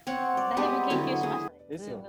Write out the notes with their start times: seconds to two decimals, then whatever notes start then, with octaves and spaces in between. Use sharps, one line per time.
0.07 C4 C#5 F#5
0.37 D5
0.57 G3 G#3 B3 C4
0.90 D3 F#3 B3 E4
1.21 E4 G#4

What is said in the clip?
うん。だいぶ研究しましたねですよね。